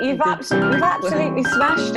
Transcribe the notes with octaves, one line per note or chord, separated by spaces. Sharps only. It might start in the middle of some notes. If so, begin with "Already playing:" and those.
Already playing: G6
C3 E3 G3 C4 G6
F6
G6
C#6
E3 G3 C4
G6
F6
E6
F6
A#2 G#3 C#4